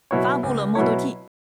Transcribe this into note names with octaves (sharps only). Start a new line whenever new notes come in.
B2 F#3 E4 C#5
C#2
B2 F#3 E4 C#5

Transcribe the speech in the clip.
发布了 Model T，